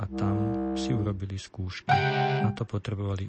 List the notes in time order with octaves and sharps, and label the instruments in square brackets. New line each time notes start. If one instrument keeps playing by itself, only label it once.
[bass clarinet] C2
[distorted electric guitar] C#2 [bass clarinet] C3 [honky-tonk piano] F#5 G5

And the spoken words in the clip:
a tam si urobili skúšky. Na to potrebovali